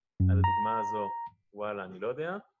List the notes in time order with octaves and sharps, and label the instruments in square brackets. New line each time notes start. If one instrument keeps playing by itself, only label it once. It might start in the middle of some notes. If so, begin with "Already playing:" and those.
[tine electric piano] F#2
A#5